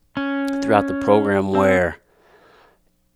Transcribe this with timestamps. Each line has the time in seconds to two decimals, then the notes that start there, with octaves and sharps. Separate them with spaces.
0.17 C#4
1.55 C4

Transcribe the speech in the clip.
throughout the program where